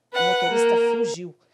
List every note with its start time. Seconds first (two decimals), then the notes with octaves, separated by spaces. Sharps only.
0.13 B4 F#5
0.49 A#3